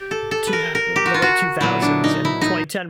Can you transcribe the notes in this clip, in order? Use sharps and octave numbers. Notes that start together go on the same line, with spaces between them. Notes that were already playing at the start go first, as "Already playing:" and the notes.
Already playing: G4
A4
A4
B4
A#4
A#4
G4
F#4
F4
F#4
A#2 F#3 B3 E4
D4
D#4
E4
D#4